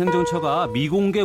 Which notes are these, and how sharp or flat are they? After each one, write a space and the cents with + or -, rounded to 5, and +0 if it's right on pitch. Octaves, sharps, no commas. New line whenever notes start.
B4 -45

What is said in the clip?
행정처가 미공개